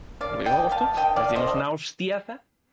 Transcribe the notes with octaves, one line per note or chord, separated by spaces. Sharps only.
A#3 D5 F5
D#5 G5
A#3
F5 A5
D#3 D#5 G5
D5 F5
A#3 C5 D#5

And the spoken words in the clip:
Luego llegó agosto, les dimos una hostiaza.